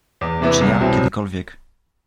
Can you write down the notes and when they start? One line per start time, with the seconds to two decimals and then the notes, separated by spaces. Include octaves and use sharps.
0.21 E2
0.40 C3 E3 B3 E4
0.61 C2
0.81 B2 F#3 C4 E4